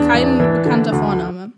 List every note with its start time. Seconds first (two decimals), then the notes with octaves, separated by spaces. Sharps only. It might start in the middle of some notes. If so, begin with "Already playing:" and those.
Already playing: E2 D4
0.14 E3
0.40 E3
0.65 D3
0.92 D2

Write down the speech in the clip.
kein bekannter Vorname.